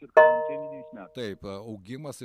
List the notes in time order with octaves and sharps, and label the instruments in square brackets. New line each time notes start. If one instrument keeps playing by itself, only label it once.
[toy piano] A#4 D#5 A#5 C6